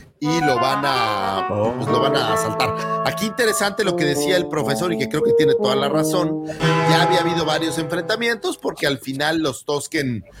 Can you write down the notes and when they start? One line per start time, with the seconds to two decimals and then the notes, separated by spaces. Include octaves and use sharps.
0.24 B3
0.41 F#5
0.55 F4
0.70 G#3
0.82 E4
0.95 G4
1.07 C5
1.20 A#3
1.36 F#4
1.64 B2
1.87 G3 A3 D#4 A4 A#4
2.28 E3 A3 A4 E5 C#6
2.79 C#5
3.45 D6
3.85 F3
4.15 D3
4.60 A2
4.89 A3
5.20 A#4
5.59 G#3
5.91 D#3
6.60 C3 D#3 E3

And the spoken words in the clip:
y lo van a pues lo van a asaltar. Aquí interesante lo que decía el profesor y que creo que tiene toda la razón. Ya había habido varios enfrentamientos porque al final los Tosken